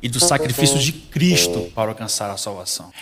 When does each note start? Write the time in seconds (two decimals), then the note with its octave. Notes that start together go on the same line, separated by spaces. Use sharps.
0.21 F3
0.39 D#3
0.58 C#3
1.30 F2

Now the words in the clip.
e do sacrifício de Cristo para alcançar a salvação.